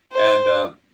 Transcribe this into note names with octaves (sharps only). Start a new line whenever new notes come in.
C5